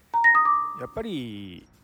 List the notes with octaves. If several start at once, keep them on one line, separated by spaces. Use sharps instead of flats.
A#5
A#6
D#6
D6